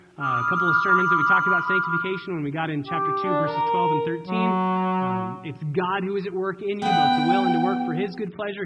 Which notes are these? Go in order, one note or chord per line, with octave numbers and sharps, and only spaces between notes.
B5 D6 D#6 F6
G4
D4
A#4
F#3
B3 F#5 G5